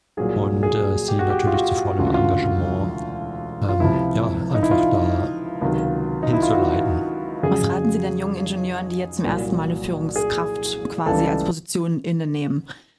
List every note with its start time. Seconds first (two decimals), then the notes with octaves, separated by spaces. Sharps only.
0.17 C2 A#2 F#3 G#4
0.63 G#4
1.08 G4
1.19 F#4
1.30 G4
1.47 F4
1.54 F#4
1.99 E1 D2 C#3 F4
2.06 F#4
2.14 F4
3.69 F4
3.80 C#2 C3 F3 E4
4.55 D#4
4.63 E4
4.71 F4
5.61 C#2 C3 D#3 F#3
6.23 D#4
6.33 E4
6.43 F4
6.53 F#4
7.43 F2 C#3 F#3 G#4
9.25 C2 A#2 F#3
10.16 G#4
11.06 C#2 C#3 E3 G3 A4